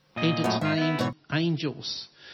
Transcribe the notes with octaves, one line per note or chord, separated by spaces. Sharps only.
A#2 D#5
F#2 A2
G#2 F4 E5
B3 E4
G#2 B2 E3 C#5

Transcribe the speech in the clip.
entertained angels.